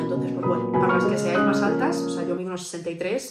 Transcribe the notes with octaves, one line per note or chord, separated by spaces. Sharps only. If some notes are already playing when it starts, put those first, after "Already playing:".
Already playing: B2 A#3 C#4 B5
B2 A#3 C#4
A#2 F#3 B3 B5 D#6
A#2 F#3 B3 G#5 B5
C#6 F6
C#3 G#3 C#4
C#3 G#3 C#4 D#6 F#6
F3 A#3 C#4